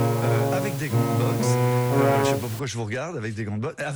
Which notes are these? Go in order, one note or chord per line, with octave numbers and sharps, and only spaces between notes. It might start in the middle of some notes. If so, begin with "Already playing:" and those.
Already playing: A#2 C#3
A#2 C#3
B2
C#3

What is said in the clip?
euh, avec des gants de boxe. Euh, je sais pas pourquoi je vous regarde avec des gants de boxe.